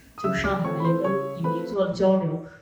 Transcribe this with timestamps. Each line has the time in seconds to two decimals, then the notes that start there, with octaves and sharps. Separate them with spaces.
0.18 D#6
0.24 C#3 E5 E6
0.44 D5 D6
0.64 F3 A3 C4 C#5 C#6
0.80 B5
0.84 C5 C6
1.04 C#3 C#5 C#6
1.44 F3 A3 C4 B4 B5